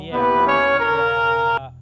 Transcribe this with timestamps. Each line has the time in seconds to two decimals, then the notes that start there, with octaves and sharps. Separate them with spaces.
0.12 A#3 B3 E4 G4 B4
0.46 C#4 C#5
0.80 A#4